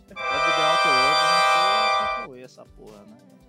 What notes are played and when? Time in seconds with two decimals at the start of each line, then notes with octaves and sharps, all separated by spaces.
0.18 B4 C5 D#5 E5 G5 D6